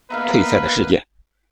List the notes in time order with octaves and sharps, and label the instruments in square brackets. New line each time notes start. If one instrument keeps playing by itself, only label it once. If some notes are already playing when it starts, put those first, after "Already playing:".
[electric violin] A#3 B3 [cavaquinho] D#4 E5 F5 [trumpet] B4